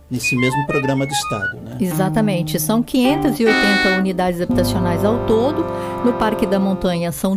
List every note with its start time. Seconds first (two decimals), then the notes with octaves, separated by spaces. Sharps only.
0.23 D#7
0.37 C6
0.51 A5
0.68 D#5
0.83 A5
0.97 C#7
1.10 G#5
1.22 D#6
1.41 F#6
1.91 D#3
3.05 D3 G4
3.47 C4 D#4 F#4 G4
4.49 G#1 C3 F3 G3 B3